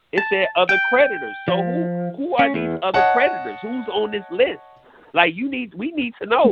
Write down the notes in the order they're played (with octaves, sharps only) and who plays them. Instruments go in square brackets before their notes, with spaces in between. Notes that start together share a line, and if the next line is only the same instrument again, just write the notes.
[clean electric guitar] A5
G5
F3
C#4
E2
[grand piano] C#5 D#5 F#5 A5